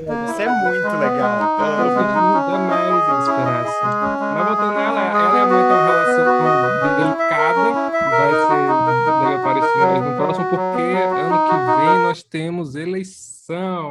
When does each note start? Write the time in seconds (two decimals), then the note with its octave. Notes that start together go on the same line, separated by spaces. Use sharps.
0.09 A#3
0.27 E4
0.46 F#5
0.65 B4
0.84 G#3
1.02 B3
1.21 G#3
1.40 D#4
1.58 G#3
1.77 B3
1.95 G#3
2.15 D#4
2.34 C#4
2.52 E4
2.70 D#5
2.89 G#4
3.08 C#4
3.27 E4
3.45 D#5
3.64 G#4
3.82 G#3
4.01 C#4
4.20 G#3
4.39 G#4
4.57 G#3
4.76 C#4
4.95 G#3
5.14 G#4
5.32 B3
5.50 F#4
5.70 D#5
5.88 B4
6.06 B3
6.25 F#4
6.44 D#5
6.63 B4
6.81 C#4
7.00 E4
7.19 E5
7.37 A#4
7.56 C#4
7.75 E4
7.93 E5
8.12 A#4
8.31 D#4
8.49 F#4
8.68 D#4
8.87 A#4
9.06 D#4
9.24 F#4
9.43 D#4
9.62 A#4
9.80 F#3
9.99 B3
10.17 F#3
10.37 F#4
10.56 F#3
10.73 B3
10.93 F#3
11.11 F#4
11.30 D#4
11.49 F#4
11.67 D#4
11.86 A#4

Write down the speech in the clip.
Isso é muito legal. Coisa que a amo. gente jamais ia esperar, assim. Mas voltando nela, ela e a mãe têm uma relação delicada. Vai ser, deve aparecer mais no próximo, porque ano que vem nós temos eleição.